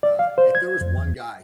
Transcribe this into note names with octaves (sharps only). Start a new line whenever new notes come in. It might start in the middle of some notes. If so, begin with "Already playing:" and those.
D5
F5
C5
G#6
F2
E2